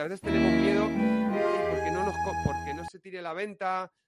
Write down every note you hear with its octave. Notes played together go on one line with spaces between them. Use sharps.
D#2 A#3 C#4 E4 D6
G3 A3 B4 G5
F4 G4 G#4 D#5 F5
E2 G#5